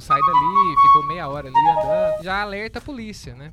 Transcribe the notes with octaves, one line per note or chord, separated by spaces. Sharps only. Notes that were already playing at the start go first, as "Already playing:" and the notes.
D#6
C#6
B5
C#6
C#6
A#5
G#5
D#5
D#5